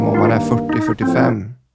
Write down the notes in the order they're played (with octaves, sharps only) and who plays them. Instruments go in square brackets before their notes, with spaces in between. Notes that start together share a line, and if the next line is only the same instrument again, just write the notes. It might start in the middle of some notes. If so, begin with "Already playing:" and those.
Already playing: [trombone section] G2 D#3 A#3
[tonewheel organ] F4
D#4
[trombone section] A2 F3 [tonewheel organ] C4